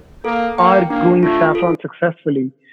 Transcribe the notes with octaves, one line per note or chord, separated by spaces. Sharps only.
A#3 A4
A#3 G5
A#3 D4
A3 F4
A4